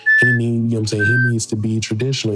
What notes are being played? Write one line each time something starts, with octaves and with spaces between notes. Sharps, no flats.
A6
G6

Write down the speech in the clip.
he need, you know I'm saying, he needs to be traditional.